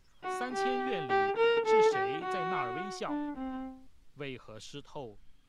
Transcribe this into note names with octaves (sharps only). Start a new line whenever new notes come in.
F#4
G4
G4
A#4
A4
G4
F#4
D4
C4